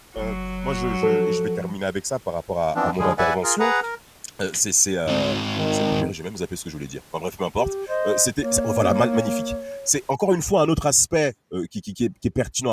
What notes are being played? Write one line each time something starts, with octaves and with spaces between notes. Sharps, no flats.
F#1 F#3 F#4
F3 A4
E3 F3 B3 C4 D4
D3 F3 G3 G#3 G#4
B4 D5 E5 F#5 G#5
F4 G#4 A#4
G#4 B4 F#5 A#5
A#4
G#2 C4
D#3
G4
C5 D#5
A#3 C#5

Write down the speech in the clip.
Euh, moi, je, je, je vais terminer avec ça par rapport à, à mon intervention. Euh, c'est euh, Oh purée, j'ai même zappé ce que je voulais dire. Enfin bref, peu importe. Euh, c'était oh, voilà, magnifique. C'est encore une fois un autre aspect euh, qui, qui, qui, est, qui, est, pertinent